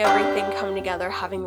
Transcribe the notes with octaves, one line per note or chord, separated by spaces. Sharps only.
G3 D4 G4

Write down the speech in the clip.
everything come together, having